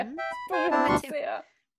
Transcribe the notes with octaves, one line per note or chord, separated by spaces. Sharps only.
E5 G5
B5
C5 G#5
C4 D4 E4 A5
D2 B2 G3 D4 C6 C#6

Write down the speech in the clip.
an. Es berührt mit mich dem, sehr.